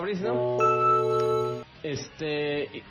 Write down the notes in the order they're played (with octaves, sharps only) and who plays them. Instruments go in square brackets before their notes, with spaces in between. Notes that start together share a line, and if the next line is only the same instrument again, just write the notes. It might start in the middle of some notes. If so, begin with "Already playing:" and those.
[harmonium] B2
[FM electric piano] A4 E6